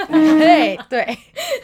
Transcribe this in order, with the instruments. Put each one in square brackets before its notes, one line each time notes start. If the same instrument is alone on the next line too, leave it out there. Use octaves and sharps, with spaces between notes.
[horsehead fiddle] D#4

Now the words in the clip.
嘿，对，